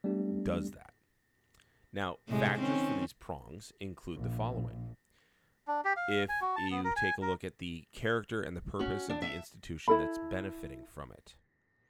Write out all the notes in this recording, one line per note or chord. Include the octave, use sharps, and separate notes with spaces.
G3 A3 B3 D4 G4
A2 C3 G#3
D#3 C4 C#4
A#1
D4
G4
F5
G#5
F#4
A5
B3
A#4
G#5
A#4
C#4 F#4
D4
E5
E4 A4 B5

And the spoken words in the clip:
does that. Now, factors for these prongs include the following. If you take a look at the character and the purpose of the institution that's benefiting from it,